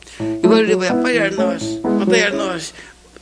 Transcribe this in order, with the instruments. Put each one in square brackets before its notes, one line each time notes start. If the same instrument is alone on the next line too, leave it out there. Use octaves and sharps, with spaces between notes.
[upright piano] A2
F#3 A3 E4
F#3
B3 E4
E3
A3 C#4
A2
G#3 B3 E4
F#3
C#4 E4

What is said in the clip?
言われればやっぱりやり直すまたやり直し